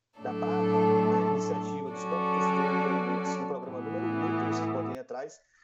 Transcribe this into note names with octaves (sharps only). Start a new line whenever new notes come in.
A2 F#3 A3 D4 A4
F#3 C#4 F#4 A4 D5
A2 E3 B3